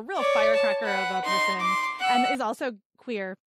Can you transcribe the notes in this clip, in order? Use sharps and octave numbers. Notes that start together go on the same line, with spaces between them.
C#5 D5
A5
B4 F#5
D#4 C6
C6 D6
F#5 E6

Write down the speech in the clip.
real firecracker of a person and is also queer